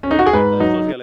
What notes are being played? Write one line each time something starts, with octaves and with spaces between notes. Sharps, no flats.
C#4
D#4
F#4
G#4
G#2 B4
F#3 D#4